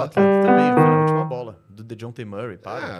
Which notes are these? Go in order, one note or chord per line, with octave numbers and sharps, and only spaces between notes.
G3
B3
D#3